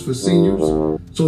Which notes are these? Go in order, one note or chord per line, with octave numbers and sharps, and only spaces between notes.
G2
D#2